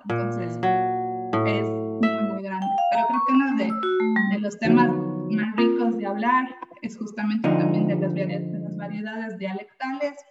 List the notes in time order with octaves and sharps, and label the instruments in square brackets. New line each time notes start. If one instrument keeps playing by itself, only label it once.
[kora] A#2
F#3
A2
E5
[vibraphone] G5
F5
A#5
C#6
C#4
A3
E6
F#4
A3
G3
[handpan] D3 F3 F#3 B3 D#4 F#4
[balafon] C4 F4 A#4
[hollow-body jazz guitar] D3 F3 D#4